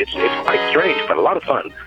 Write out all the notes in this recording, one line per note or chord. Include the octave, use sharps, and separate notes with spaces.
D#2 D#3 F#3 C#4
F#3 C#4 G#4 B4 D#5
G#3 D#4 A4 D#5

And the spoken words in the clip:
It's it's quite strange, but a lot of fun.